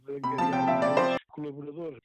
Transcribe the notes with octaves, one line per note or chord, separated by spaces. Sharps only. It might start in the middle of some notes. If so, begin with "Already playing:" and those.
C3 B5
F3 C4 A5
C3 G5
F3 C4 E5
C3 D5
F3 C4 C5